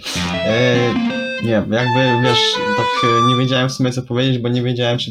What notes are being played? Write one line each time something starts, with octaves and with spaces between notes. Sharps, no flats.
F2
E5
C#5
C4
A#3
C5
A5
A4
B4
D6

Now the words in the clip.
Okay. E, nie, jakby wiesz, tak e, nie wiedziałem w sumie co powiedzieć, bo nie wiedziałem, czy